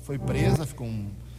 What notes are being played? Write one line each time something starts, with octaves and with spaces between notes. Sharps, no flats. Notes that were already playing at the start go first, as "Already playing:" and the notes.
C2 A#2 G3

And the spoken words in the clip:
Foi presa, ficou um,